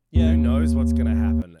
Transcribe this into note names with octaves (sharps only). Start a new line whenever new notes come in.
D#2